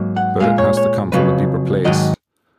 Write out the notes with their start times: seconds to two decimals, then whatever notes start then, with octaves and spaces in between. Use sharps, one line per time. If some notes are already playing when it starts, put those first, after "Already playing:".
Already playing: G#2 F#3 A#3
0.16 F#5
0.40 A#2 F3 G#3 F5
0.58 C#5
0.77 C#5
1.12 F2 C#3 F#3 B4
1.85 G#2 D#3 F#3 D#5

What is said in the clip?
but it has to come from a deeper place